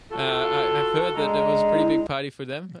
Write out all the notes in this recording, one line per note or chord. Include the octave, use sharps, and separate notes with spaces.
F4 F#4 A4 A5
D3 G#3 D#5 A#5
E4